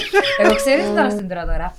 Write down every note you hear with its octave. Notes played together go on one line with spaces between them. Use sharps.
C#5
G#3